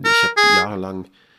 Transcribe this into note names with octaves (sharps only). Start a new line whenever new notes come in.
A#4
G#4